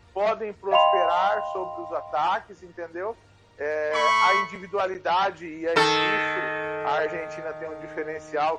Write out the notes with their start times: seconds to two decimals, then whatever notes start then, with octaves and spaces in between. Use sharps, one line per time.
0.71 D#5 F5 G5 B5 C6 F7
3.93 A3 B5 C#6
5.76 D#3 A4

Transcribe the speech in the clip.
podem prosperar sobre os ataques, entendeu? É, a individualidade, e aí nisso a Argentina tem um diferencial